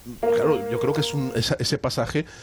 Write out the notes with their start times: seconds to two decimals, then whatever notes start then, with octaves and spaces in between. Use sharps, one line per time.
0.23 A#3